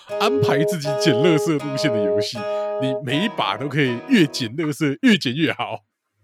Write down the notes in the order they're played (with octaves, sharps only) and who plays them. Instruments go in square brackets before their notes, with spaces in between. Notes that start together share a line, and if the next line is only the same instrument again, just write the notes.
[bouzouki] G#3 D#4 G#4
G#3 D#4 G#4
G#3 D#4 G#4
G#3 D#4 G#4
D#3 F#3 B3 E4
D#3 F#3 B3 E4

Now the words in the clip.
安排自己捡垃圾路线的游戏，你每一把都可以越捡垃圾越捡越好。